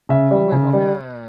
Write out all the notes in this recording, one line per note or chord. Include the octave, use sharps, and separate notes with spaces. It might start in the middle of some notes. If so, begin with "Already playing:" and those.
C#3 E5
G3
C#3
G3